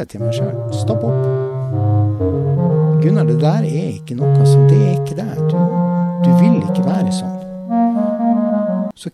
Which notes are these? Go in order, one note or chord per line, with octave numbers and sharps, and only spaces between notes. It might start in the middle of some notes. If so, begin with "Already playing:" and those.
A#2
C3
A#2
G#2
A#2
C3
G#2
F#2
C#3
C#3
F3
D#3
C#3
D#3
F3
F3
F3
D#3
F3
F#3
A#3
G#3
A#3
G#3
G#3
F#3